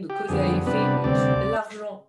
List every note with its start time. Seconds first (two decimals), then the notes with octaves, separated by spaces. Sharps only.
0.10 G4
0.28 F2 D3 G3 B3 G#4
0.66 C3 G3 B3 D4 B4
1.04 D2 C3 G3 C4 D5